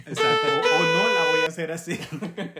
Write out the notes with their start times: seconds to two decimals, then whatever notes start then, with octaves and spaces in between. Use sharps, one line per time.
0.16 A4
0.63 B4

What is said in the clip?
Exacto, o, no la voy a hacer así.